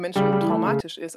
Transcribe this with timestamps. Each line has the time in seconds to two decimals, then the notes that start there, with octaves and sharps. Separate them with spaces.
0.16 C#3 G3
0.33 G3
0.41 E3
0.49 A3
0.65 C#3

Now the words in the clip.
Menschen traumatisch ist.